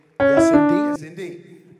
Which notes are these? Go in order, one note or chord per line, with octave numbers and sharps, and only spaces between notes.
C#4
E4
D4